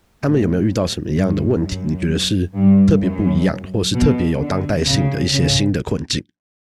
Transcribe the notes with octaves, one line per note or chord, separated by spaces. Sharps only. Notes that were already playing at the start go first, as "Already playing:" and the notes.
A2
G2
F#2
G2
F#2
B2
D3
C#3
C#3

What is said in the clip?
他们有没有遇到什么样的问题？你觉得是特别不一样，或是特别有当代性的一些新的困境？